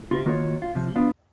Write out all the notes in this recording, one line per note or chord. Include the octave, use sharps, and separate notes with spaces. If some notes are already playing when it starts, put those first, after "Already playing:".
C#2 F4
D#3 A#3 F4 F#4 B4 C#5
F4
C3 F3
B3 D4 F4